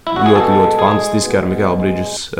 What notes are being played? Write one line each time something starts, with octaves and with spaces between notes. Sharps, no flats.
E4
F#4
G#4
B2 A4
G#3
G#4
G#3
B2
B2
G#3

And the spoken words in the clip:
ļoti, ļoti fantastiski ar Mikālu Brīdžus